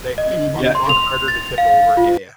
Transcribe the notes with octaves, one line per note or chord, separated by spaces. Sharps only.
D#5
C6
F7
A6
F5
F4